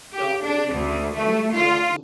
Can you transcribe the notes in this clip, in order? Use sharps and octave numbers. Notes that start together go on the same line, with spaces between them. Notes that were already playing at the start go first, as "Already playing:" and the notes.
G4
D4
D2
A3
F4